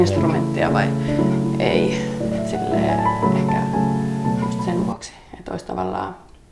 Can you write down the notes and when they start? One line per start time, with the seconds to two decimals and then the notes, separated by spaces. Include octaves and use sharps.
0.16 C#3 E3 A3 E4
0.67 C#3 E3 A3
1.08 D4
1.18 C#3 F#3 A3 E4
1.44 E4
1.69 C#3 F#3 A3 B4
2.20 A2 F#3 A3 D5
2.31 D5
2.37 E5
2.54 F#5
2.71 A2 F#3 A3 E5
2.88 G#5
2.99 A5
3.05 B5
3.22 C#3 F#3 A3 B5
3.49 A5
3.73 C#3 F#3 A3 G#5
4.25 B2 F#3 A3 A5
4.42 B5
4.59 B5
4.75 F#3 A3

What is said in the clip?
instrumenttia vai ei. Et silleen, ehkä just sen vuoksi, että olisi tavallaan